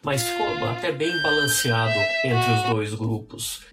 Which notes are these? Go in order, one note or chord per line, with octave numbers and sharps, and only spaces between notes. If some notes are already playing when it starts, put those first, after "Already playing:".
F4
G6
E5
F#4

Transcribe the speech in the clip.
Mas ficou até bem balanceado entre os dois grupos.